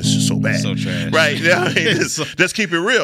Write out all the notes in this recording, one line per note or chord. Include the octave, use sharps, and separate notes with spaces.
A#2 D#3 G#3 C4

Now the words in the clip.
is just so bad, it's so trash, right? Yeah, I mean, just, just, keep it real.